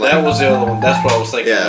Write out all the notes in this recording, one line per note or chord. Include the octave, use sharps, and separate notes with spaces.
F3 E5
F5
A2
F#5
G#3 G5
A2 G5
F3 G#5
A5
A2 A#5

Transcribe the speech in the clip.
Like, that was the other one that's what I was thinking Yeah.